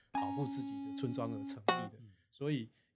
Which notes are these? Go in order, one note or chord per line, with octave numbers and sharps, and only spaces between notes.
C#4 G#5 A#5
F2 C4 F#4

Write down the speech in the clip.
保护自己的村庄而成立的，嗯、所以